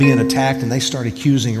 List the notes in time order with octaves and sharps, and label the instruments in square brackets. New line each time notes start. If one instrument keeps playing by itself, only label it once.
[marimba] C4 A#4